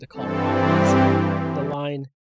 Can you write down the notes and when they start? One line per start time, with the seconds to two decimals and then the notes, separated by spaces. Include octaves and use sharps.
0.13 G2 E3 C4 A4
0.43 D5
0.73 G4